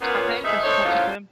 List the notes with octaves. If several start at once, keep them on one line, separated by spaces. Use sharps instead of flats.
A#2 B3 C#4
D2 G#3 D#4 G#4 E5
C4 D4 D#4 A4 C5 C#5
F#2 A2 F3 F#3 F4